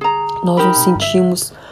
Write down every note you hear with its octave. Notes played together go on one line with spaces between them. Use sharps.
G#4 A#5
D#4 G4 A#4 B5
E5